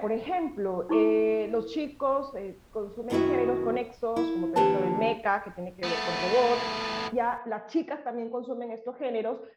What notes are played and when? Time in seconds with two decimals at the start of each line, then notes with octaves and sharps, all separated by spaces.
0.89 D#4 E4 C#6 D6
3.10 F#2 D#3 B3 E4 F#4 E5
4.16 E4
4.56 D3 E3 A#3 G4 B4 A5
5.83 A3 B3